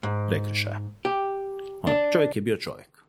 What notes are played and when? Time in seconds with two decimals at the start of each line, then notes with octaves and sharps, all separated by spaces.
0.03 G#2
1.05 G4
1.87 D4